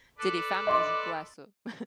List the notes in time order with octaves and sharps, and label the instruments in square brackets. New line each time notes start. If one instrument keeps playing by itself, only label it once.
[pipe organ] A4 B4 D5
[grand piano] D#5 C6 D6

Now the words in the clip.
Tu sais, les femmes ne jouent pas à ça.